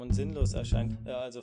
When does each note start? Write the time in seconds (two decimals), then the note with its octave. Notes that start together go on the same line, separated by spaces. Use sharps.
0.10 G2
0.41 G2
0.56 A#2
0.72 A2